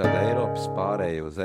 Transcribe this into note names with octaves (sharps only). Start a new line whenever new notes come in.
G#2 C#3 D#4 A#4 D5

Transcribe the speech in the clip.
tāda Eiropas pārēja uz